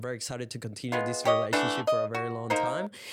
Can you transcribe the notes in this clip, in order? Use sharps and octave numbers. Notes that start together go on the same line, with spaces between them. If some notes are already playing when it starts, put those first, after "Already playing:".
G#3 B3 F4
G4 C#5 D#5
D3 E3 A3 D4
D#5
F#4
A#3 D#4 A#4 C5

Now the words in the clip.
very excited to continue this relationship for a very long time.